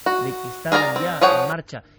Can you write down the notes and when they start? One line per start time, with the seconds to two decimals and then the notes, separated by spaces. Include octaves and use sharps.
0.06 F#4
0.72 G#4 A#4 D5 G5 A#5
0.96 C4
1.21 F3 G#4 C#5 F#5 G5